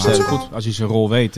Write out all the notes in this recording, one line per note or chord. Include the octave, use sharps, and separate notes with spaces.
G#4
G4
G#4
C4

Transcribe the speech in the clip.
hartstikke goed. Als hij zijn rol weet.